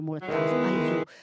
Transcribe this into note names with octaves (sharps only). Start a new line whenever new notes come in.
F#3
D#3 E3 G#3
B3
D#3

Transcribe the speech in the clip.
mulle taas, aiju.